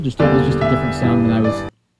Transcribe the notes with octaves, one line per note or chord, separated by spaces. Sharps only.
E2 D3 G3 A#3 D5
E5
G2 E3 G3
D5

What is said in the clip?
Just it was just a different sound than I was